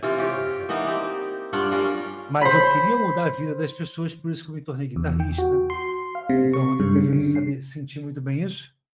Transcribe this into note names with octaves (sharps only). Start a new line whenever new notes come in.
C3 E3 F4
F4 G4 C#5
E3 A#3 B3 D#4
C4 D#4 G4
G2 D4 F4 F#5
G3 C#4 F4 A#4
C5 B5
E2
G5
F#4
C6
F5
C3
C#6
G2
C#3
D3
C7